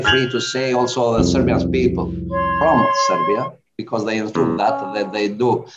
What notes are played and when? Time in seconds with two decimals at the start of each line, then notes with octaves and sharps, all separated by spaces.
0.05 F6 G6 G#6 F7 F#7
1.18 C2 F2
2.31 C#5 C6
4.35 E2
4.68 C#4